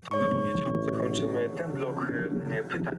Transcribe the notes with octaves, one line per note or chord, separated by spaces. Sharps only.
G#2 C#5 C#6
A1
C#3